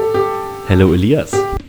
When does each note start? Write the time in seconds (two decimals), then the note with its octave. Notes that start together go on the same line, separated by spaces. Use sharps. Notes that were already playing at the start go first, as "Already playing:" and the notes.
Already playing: G4 A4
0.14 G4
1.33 G4